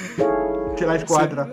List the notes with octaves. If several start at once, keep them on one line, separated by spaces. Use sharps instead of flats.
D#4 E4 G#4 A4 C#5 F5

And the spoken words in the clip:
ce l'hai squadra.